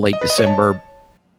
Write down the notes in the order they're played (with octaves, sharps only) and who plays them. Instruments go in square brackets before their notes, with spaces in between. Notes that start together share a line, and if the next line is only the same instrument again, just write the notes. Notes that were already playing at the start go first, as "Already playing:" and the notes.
[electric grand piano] D#5
B4
D#5
C#5
A5